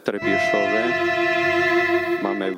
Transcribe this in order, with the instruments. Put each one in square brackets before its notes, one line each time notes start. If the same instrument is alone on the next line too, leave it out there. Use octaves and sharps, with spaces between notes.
[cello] F4 E5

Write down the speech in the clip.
Trebišove máme v